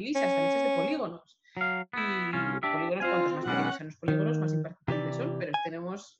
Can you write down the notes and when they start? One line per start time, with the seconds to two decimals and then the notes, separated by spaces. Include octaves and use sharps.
0.15 C#4
1.57 F#3 F5
1.93 B3 E4
2.33 C2 C#4 F4
2.63 D4 G4 E5
3.00 C4 F4 C5 F5 G#5
3.46 B1 G3 G#3 C#4 F#5
4.08 D#3
4.88 C3 E3 G4 D5
5.54 G#5